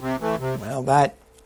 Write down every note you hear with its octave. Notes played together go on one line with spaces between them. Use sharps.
C3
E3 A3
C3